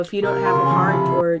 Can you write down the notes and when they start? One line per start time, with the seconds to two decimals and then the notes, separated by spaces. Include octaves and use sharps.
0.23 C3 A#4
0.45 F4
0.55 C#3
0.65 C#4
0.71 F3
0.87 C3 E4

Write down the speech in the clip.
if you don't have a heart or,